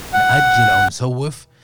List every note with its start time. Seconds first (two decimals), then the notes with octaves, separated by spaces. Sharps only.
0.13 F#5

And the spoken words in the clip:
نأجل أو نسوف